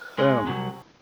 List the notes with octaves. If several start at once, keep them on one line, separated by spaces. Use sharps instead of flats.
G#3
C2 F#3